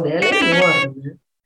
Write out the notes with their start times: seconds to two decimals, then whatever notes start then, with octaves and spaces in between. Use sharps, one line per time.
0.22 F#4
0.32 G4
0.42 E4
0.52 C#4
0.62 C#5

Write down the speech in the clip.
dela é enorme, né?